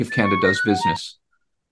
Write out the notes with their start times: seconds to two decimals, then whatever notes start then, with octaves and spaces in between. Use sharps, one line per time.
0.10 A6
0.24 C#6
0.43 A#6
0.55 F#6
0.68 F#5
0.80 A#5